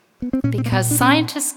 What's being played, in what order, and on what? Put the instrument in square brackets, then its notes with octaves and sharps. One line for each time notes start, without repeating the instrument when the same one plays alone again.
[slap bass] B3
C4
A#2 C#4
C4
A#3
A#2 B3
D4
A#2 C#4